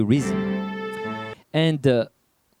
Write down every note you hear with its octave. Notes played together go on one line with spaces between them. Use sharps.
D2 C3 G3 C4 A4
A2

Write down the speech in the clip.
reason. And uh,